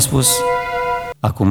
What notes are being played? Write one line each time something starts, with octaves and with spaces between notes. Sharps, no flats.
B4 F5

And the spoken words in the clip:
spus, acum